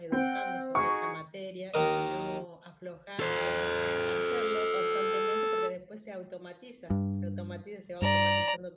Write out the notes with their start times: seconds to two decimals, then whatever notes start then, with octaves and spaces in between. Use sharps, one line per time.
0.12 C4 F#5 G5
0.75 D#4 F#4 G#4 C#6
1.74 D#2 D#3 A#4 D#5
3.20 A4 C5
6.90 G2
8.02 G2 D5 A#5